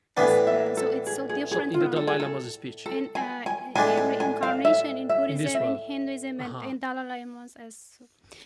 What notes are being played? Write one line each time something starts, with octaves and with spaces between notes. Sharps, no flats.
A2 E3 B3 D4 G#5
E5
A4
G#4
G#4
G#4
F4
A4
G#4
A4
A4
G#5
G#5
A2 G#3 D4 G#5
G#5
G#5
F5
E5
E5
E5